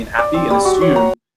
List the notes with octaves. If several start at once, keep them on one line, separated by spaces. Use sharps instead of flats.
D5
C4
G3
F#4
C#5
A#5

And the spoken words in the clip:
and happy and assume